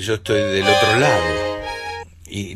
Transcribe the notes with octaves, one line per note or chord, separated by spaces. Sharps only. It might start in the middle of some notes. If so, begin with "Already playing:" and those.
C#5
C5 D5 G5 D6 D#6 G#6
D#4 G#4 C5 D#5
A#4 G#5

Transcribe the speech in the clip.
yo estoy del otro lado. Y